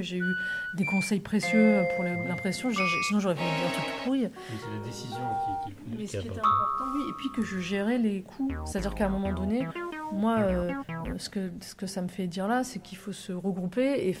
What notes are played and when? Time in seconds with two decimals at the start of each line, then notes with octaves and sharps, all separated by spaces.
0.20 F#6
0.82 D7
1.43 F3 C7
2.76 D6 C#7 D#7
3.38 C4 C#4 D#4 A#4 C#5 E5
4.36 F#4
4.62 A#4
5.12 A#4 G5
6.44 C#6 D#6 E6
8.50 D#2
8.78 G#1
9.01 G#1
9.25 E2
9.60 E3
9.75 F4
9.92 D#4
10.37 A#2
10.49 B1
10.69 C#4
10.89 E3
11.05 G#1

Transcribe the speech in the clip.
J'ai eu des conseils précieux pour la- l'impression. J'ai- Sinon, j'aurais fait un truc tout pourri. c'est la décision qui, qui, Mais ce qui était important, oui, et puis que je gérais les coûts. C'est-à-dire qu'à un moment donné, moi, euh, euh, ce, que, ce que ça me fait dire là, c'est qu'il faut se regrouper